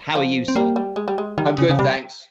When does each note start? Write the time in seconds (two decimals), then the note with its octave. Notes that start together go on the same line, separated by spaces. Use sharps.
0.15 F3
0.48 C4
0.56 G3 A#3
0.76 G3
0.96 G#3
1.08 G3
1.18 G#3
1.38 D#3 G3
1.58 C#3
1.69 C#3 F3
1.79 C3 G3